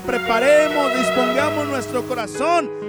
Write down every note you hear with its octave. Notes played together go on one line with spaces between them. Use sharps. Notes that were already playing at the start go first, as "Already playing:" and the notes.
F5
E5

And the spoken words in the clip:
preparemos, dispongamos nuestro corazón